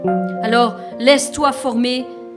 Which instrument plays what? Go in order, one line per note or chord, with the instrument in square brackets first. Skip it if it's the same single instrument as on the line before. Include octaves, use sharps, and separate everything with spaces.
[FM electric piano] F#3 F5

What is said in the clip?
Alors, laisse-toi former,